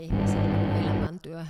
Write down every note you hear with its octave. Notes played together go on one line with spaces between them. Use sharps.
G#1 G2